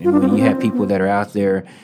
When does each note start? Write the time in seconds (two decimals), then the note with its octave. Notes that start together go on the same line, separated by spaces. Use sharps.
0.04 F4
0.12 D4
0.21 C4
0.30 B3
0.39 C4
0.73 B3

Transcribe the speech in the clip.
And when you have people that are out there